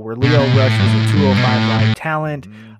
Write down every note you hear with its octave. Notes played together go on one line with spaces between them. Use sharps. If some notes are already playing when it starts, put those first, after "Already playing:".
B2
B2
A2
G2
A2
G2
B2
A2
A2